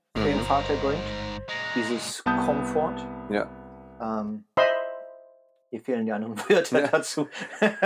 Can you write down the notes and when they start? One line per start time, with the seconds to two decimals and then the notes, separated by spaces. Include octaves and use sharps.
0.16 G1 G#2 A#4 C5
1.49 A#2 G#3 A#5
2.26 C2 B3 B4 A5 D#6 G6
4.57 C5 D#5 E5 B5 C6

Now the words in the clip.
die den Mhm. Vater bringt, dieses Komfort. Ja. Ähm, hier fehlen die anderen Wörter Ja. dazu.